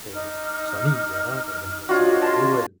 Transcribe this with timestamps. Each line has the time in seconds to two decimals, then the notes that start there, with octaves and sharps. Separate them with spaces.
0.13 D#4 D6 F6
1.89 D4 F4 F#4 C#5 D#5
2.22 A5 C6